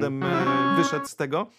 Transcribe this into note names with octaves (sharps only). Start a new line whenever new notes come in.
F#3
F3
E4
F#3
C#4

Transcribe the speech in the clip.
cudem e, wyszedł z tego.